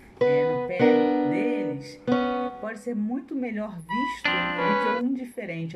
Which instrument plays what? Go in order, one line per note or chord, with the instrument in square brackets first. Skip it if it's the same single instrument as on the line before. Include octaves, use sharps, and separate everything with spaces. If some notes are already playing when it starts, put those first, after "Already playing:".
[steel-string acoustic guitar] B3 B4
B3 D4 A#4
B3 C#4
[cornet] B5
[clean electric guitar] F3 D4 [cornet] C4
[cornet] C#4 [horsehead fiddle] B4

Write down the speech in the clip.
é, no pé deles, pode ser muito melhor visto do que o indiferente.